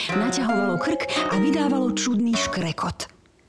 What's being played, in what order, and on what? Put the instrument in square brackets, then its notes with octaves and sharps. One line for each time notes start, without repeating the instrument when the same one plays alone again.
[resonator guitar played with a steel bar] F3 F#3
[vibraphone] B3 G#4 [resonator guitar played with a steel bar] F5
[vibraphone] C5 C#5 G#5
[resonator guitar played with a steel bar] F#3 D#4
[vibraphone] G3 D#4 [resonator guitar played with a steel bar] A#4
[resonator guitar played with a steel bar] F#2 [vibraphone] C#5 C#6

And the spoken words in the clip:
naťahovalo krk a vydávalo čudný škrekot.